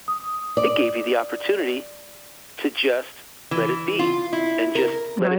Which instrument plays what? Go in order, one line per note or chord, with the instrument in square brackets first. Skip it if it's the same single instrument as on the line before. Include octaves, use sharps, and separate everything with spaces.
[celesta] D#6
[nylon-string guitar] D5
[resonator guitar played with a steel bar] E3
F4
E4
A#4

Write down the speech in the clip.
It gave you the opportunity to just let it be and just let right.